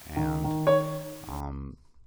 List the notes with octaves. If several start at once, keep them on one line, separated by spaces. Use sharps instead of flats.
D#3
D#3
C#5